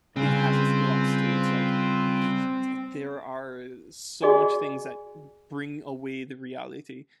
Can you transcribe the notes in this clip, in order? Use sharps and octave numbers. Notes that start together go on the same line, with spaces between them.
C#3 G3 C4 F4 B4 C5
F#4 G#4 D5 D#5 G#5